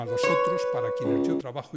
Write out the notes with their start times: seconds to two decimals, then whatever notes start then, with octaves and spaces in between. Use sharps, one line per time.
0.06 B4
0.23 C#5
1.03 C#2